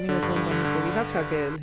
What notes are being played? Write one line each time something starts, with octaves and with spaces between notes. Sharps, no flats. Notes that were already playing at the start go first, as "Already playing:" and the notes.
Already playing: D5
D3
G2
G2
D3
D3